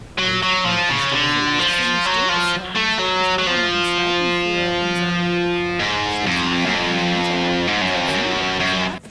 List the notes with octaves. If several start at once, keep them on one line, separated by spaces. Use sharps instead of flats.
F#3
F#3
F3
C#3
D3
F3
F#3
F3
A3
F#3
F#3
F3
G#2
F2
F#2
F2
G#2
F#2
F2
F#2
F#2